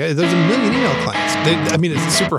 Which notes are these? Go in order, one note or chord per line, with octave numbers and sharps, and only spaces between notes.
C#4 E4
E2 A3 B4
G2 A3 D#4 D#5 E5 G#5
D3 E3
E2 G3 B3 E5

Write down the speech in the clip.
uh, there's a million email clients. They, I mean, it's super